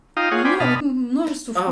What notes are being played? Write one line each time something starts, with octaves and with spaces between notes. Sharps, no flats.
D#4 F4 F5 G5 A#5 D#6
F4 G#4 C#5 F#5
C5 D5 G5 G#5 B5
B2 D#5 A5 B5 F6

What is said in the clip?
Мно- множество вкусов.